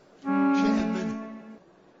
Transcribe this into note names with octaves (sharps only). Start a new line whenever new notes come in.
G3 C#4
A3